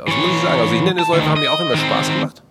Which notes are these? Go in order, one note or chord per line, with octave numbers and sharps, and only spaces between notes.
E3 C#5
A5
D2 D#3
D#5
D#3 C4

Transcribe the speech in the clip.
Also muss ich sagen, also Hindernisläufe haben mir auch immer Spaß gemacht.